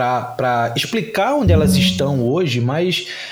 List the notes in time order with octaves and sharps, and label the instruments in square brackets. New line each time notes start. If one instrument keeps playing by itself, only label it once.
[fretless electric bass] F#2
G3
F#3